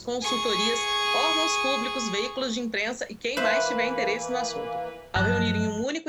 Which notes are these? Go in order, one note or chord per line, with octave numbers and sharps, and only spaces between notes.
G#4 C#6
E3 A#3 B4 C5 E5
G2 F3 F#3 D#5 A5 F#6